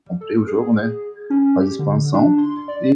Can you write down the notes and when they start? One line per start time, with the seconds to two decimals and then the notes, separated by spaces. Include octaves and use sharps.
0.21 A4
0.47 G#4
1.30 C#4
1.61 G4
1.79 D3
2.14 D4
2.38 C6
2.68 D5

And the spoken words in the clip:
comprei o jogo, né? Faz expansão. E